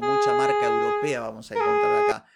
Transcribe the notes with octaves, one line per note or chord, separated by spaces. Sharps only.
G#4
A#4
G#4